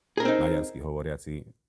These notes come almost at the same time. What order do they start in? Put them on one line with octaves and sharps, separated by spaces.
G#4 A#4 C#4 C4 D#4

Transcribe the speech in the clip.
maďarsky hovoriaci